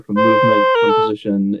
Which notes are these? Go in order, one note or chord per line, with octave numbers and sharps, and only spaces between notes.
C5
A#4
A4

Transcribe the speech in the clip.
from movement, from position,